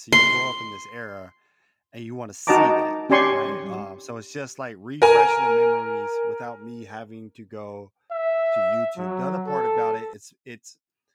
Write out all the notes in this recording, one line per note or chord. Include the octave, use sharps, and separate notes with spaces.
C6
D#4 F#4 D#5 A5 A#5 D6
C#4 G4 D5 G#5 C6 C#6
A#4 G#5
E5
F#3
A4